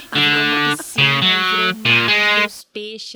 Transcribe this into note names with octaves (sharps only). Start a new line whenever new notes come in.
D3
C#3
F#3
A#2
G#3